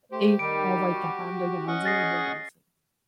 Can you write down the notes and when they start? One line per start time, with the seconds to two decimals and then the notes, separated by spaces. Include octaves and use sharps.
0.12 A3 G4 C5
0.39 D#3 G3 D7
0.93 F#4
1.67 C#4 D#5 F#5 C#6
1.85 G#4 A6 A#6 C7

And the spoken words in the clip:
et on va être capable de grandir et de grossir.